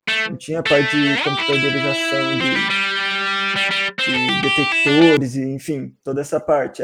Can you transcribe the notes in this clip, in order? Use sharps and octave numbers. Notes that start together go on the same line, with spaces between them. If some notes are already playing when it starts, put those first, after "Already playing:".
A3
A3
G4
E4
E4
C4
G3
G3
G3
G3
C4
A4
G4
G4
E4
D4
D4